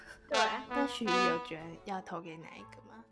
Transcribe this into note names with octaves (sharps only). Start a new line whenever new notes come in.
A3
B3
B3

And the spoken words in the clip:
对，那许瑜有觉得要投给哪一个吗？